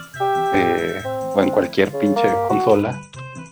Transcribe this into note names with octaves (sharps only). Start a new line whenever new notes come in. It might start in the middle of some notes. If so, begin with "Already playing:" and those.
G4
C4
C#3
A#3
F#4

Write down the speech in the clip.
eh, o en cualquier pinche consola,